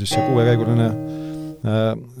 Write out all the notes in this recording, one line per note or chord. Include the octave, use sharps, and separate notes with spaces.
D#3 C#5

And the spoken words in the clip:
siis see kuuekäiguline äh,